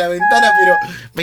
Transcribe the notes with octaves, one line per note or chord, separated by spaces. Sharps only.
G#5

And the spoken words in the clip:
la ventana, pero me